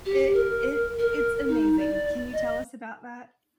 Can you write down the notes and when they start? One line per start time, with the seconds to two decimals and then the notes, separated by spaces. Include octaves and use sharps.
0.06 G4
0.34 A#4
0.99 A#4
1.48 D#4
1.79 D5
2.33 D#5